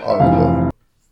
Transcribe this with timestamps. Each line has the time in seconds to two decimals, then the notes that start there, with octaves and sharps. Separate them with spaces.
0.10 E5
0.20 F1 F2 E3 F5